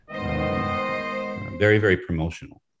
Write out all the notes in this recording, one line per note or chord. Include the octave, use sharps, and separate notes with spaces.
D#3 G#3 B3 C5 D#5